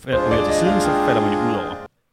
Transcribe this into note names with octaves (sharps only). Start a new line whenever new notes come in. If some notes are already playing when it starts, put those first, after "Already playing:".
G#3 D4 F4 G#4 C5
D5
D#5
F5
G5